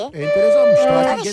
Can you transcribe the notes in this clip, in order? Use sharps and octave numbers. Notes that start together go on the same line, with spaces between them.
D5
C4